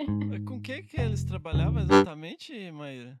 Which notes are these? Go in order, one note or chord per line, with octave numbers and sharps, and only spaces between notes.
G#2
F1
D#2 C#3 E3
G2